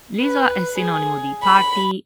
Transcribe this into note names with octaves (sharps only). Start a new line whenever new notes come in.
B4
G#4
B5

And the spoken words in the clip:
l'isola è sinonimo di party,